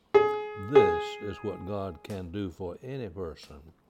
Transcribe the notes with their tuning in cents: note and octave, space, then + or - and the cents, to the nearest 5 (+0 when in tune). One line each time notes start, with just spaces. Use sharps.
G#4 +25
G#4 +5